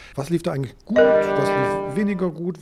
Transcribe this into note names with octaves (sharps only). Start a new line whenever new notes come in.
E2 D3 G3 A#4 D#5